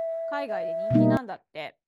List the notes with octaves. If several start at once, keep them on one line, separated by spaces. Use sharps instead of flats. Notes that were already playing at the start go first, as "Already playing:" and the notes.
Already playing: E5
E5
B2 G3 A#3 D#4